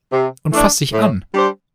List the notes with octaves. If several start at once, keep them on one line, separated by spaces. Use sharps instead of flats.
C3
E3 A3 D4
A2
G3 D4 G4 C5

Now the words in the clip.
und fasst dich an.